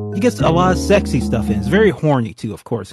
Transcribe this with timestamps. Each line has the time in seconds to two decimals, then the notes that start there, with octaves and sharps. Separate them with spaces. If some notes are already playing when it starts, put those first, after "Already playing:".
Already playing: G#2 G#3
0.12 G#4
0.40 C#2 C#3 C5
0.52 C3
0.59 C#3
0.66 D#2 D#3 C#4
0.94 G#3
1.21 G#3
1.48 G3
1.75 G3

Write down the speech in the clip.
You get a lot of sexy stuff in it. It's very horny too, of course.